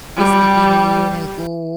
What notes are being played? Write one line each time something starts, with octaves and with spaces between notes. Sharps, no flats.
G3